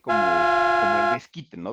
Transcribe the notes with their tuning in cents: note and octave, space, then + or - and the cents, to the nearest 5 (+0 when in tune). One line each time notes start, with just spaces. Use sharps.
F4 +20 F5 -40 G#5 +0